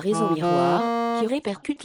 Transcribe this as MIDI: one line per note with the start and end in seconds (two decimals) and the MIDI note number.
0.11 0.33 52
0.41 0.77 53
0.79 1.21 58